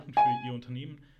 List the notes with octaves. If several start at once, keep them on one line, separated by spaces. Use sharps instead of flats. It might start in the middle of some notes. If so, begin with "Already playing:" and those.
G#5